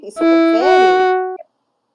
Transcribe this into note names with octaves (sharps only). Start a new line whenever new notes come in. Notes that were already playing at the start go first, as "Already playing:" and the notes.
E4
F#4